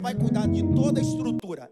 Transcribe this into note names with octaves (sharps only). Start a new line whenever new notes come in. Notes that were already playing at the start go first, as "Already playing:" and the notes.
Already playing: F#3
G#3
C#3 E3 A#3
B3
F#2 E4
D#4
C#3 E3 A#3
B2 D#4
A#3